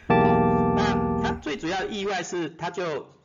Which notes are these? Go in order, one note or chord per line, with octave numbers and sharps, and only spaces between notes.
B1 E2 A#3 G4 A5 D6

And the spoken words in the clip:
哦，那他最主要意外是他就